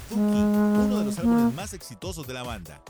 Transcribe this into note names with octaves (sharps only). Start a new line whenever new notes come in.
G#3
A#3